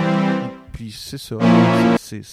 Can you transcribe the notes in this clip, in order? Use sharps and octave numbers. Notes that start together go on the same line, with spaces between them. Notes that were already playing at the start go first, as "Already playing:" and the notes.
Already playing: E3 G3 C4
A#2 F3 A#3 C#4 E4